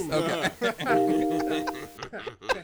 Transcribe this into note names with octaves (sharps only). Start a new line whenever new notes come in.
D#4 G4 A#4 F5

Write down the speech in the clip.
Okay.